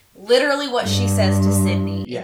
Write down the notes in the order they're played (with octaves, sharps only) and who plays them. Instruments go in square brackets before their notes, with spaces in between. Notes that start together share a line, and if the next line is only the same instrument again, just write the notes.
[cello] G2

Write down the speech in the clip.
Literally, what she says to Sidney Yeah.